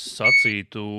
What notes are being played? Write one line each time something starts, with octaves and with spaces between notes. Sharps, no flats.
C#7